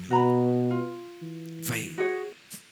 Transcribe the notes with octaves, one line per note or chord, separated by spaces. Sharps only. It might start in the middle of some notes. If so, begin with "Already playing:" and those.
B2 F#4 A#5 B5
F4
E3
F#4 G#4 C#5